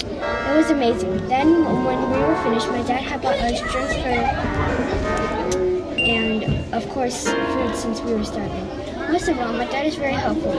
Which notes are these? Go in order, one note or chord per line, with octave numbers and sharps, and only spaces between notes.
A#3 D5 E5
D3 D#4 C5 G6
A2 C#3 G#3
D3 F#4 A4
D4 D#5
E2 C#3
G#2 B2 A3 D#4 A4
F7
C#4 D4 E4 F4 A#4 C5